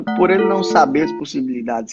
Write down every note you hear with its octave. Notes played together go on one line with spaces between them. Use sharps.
A3 F#5
F4 A4
A3
F4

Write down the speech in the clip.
por ele não saber as possibilidades